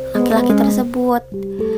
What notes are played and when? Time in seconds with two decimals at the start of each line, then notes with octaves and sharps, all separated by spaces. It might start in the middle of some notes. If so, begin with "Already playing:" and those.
0.15 G#3 B3
0.32 B3
0.50 G#3 C#4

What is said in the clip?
laki-laki tersebut.